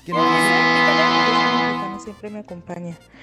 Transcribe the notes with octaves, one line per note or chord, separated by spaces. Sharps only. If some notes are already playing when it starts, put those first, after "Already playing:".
E3 B3 C6